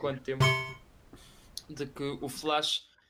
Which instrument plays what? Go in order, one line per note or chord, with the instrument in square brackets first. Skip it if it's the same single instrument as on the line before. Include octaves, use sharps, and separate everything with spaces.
[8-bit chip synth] C3 C6 C#7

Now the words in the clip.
quanto tempo. De que o Flash,